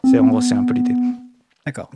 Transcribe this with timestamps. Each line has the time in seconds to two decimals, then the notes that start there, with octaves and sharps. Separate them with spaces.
0.04 C4
0.19 C4
0.28 B3